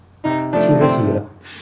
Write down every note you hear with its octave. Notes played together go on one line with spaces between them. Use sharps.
C3 D#4
F3 A3 D4
C3 C4